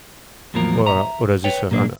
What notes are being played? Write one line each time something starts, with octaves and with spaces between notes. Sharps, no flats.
E2 A2 F3 F#3 A#3 A#4
E5 A#5
B4 C#5 G5
A#2 F#3 A#3 D4